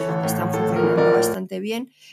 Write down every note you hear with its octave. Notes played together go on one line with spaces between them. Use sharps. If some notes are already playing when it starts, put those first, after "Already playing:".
Already playing: E3 A4 C#5
A1
A2
A1
A2 A4
A#1
A#4
E3
A#1 A#4 D5
A2